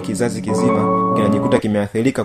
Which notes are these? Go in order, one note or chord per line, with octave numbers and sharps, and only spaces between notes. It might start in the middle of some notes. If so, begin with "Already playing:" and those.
Already playing: C#3 F#3 B3 D4
A2 F#3 A3 C#4 B5
C#6
C#6
C#6
B2 G#3 C#4
B5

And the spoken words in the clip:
kizazi kizima kinajikuta kimeathirika